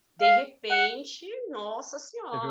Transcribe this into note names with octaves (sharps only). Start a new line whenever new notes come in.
F5
F#5